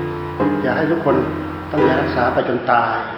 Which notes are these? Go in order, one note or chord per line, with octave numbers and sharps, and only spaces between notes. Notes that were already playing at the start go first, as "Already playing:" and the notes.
Already playing: F2 D3 F3
G2 D#3 G#4 C5
F2 D#3
F2 D#3 G4 B4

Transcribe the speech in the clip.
อย่าให้ทุกคนต้องอย่ารักษาไปจนตาย